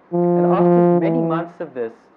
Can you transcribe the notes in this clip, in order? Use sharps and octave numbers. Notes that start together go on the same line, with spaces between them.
F3
F3
E3